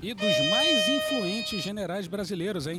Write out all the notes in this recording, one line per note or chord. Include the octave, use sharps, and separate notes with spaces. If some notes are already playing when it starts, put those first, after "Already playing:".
D#5
D#5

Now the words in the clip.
E dos mais influentes generais brasileiros, hein?